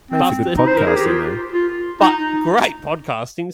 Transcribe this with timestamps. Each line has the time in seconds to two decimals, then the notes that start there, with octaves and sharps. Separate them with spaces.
0.11 C4
0.57 D#4
0.68 C5
0.77 A#4
0.86 G#4
0.96 G4
1.06 F4
1.52 F4
2.01 D#4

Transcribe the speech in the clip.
Made for good Busted. podcasting, You- though. But great podcasting.